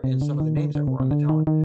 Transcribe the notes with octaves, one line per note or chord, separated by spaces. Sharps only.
C3
D3
D#3
D3
D3
C3
C3
D3
D#3
D#3